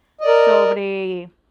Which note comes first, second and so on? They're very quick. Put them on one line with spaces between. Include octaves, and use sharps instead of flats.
D#5 D5 A#4